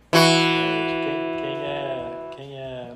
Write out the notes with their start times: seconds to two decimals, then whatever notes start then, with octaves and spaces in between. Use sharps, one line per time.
0.13 E3 F#4